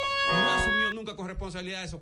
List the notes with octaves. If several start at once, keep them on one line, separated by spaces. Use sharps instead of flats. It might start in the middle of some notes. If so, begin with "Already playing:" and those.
Already playing: C#5
F#2 C#3 F#3 B3